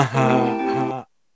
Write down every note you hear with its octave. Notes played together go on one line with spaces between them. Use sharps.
A3 C4 E4 G4 A#4
G5
A5
A3 C4 E4 G4 G5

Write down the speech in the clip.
ה,